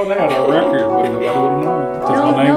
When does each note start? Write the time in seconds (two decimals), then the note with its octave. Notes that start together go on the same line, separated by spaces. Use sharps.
0.16 A#3 C#4 G4
0.53 F#3 A#3 E4
0.89 F#3 B3 F#4 B4
1.27 F#3 B3 F#4 C#5
1.64 B3 F#4 C#5 E5
2.00 C#4 G4 C#5 E5